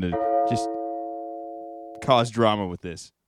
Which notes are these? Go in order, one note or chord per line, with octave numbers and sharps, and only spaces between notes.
E4 A4 C#5 F5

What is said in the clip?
to just cause drama with this.